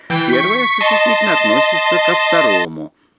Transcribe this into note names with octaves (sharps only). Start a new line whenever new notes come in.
E3 G5
C#6 B6
D#5 A5 C6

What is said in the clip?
Первое существительное относится ко второму–